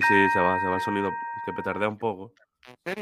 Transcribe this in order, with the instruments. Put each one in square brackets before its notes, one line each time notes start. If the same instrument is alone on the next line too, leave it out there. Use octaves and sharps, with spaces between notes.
[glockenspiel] A#5 G6 A#6 D#7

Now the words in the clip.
Sí, sí, se va, se va el sonido que petardea un poco.